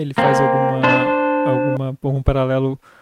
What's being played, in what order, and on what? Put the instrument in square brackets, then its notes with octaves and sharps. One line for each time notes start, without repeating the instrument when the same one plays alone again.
[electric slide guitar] A#3 C4
D4 C5